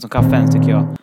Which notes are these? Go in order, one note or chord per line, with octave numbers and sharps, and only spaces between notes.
A#2 D#3 C4